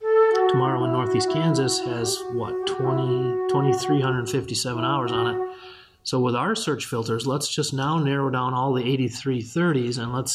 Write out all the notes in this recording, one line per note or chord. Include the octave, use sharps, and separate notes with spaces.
A4
F#4
E4
F#4
E4
F#4
E4
F#4
E4
F#4
G4
F#4
F#4
G4
F#4
E4
F#4
E4
E4
F#4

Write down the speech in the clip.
tomorrow in Northeast Kansas has what, 20, 2,357 hours on it. So with our search filters, let's just now narrow down all the 8330s and let's